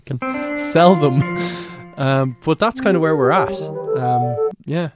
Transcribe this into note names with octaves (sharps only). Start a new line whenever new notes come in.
C4
D4
F4
F3
C4
G4
A#4
G4
C#5
G3
D#3
B4
A4
F#5
D5
A4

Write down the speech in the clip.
can sell them. Um, but that's kind of where we're at. Um, yeah.